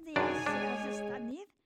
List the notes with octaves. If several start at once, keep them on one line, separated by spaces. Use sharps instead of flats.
F#2 D4 D#4 G#4 C#5 D5 G#5
G#3 D4